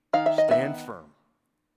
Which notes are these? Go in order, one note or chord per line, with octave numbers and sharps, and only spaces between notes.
D#3 F5
E5
D#5
B3 E5